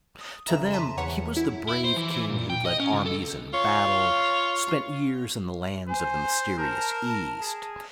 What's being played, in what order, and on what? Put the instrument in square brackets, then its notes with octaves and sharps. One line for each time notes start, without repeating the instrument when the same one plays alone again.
[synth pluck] D#6
F2 C#3 E5 A#5 E7
A5 A#5 C6 B6 D#7 E7
E2 E3 C#5 F#5 C#7
E4
[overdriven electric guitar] E4
C5
E3
E3
A#2
G5
D#5
C#4
C#2
A4
[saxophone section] F4 C#5
[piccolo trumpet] C5 [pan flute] G#5
[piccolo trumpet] A#4 [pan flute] A5
[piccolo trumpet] G#4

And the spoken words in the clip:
To them, he was the brave king who'd led armies in battle, spent years in the lands of the mysterious East,